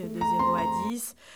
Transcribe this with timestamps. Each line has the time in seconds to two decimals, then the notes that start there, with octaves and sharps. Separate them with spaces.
0.03 A3
0.21 A#5
0.39 C4 C6
0.58 A#5